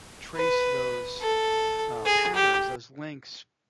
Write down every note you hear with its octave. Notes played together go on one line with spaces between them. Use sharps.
B4
A4
G#4
G4